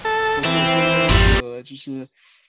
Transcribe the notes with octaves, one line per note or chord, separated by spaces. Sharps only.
A4
E3 C4
G#1 F2 A#2 G3